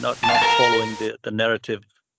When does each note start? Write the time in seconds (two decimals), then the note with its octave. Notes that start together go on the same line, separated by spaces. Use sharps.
0.24 A5
0.30 F5
0.36 A5
0.42 A#4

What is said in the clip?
not not following the the narrative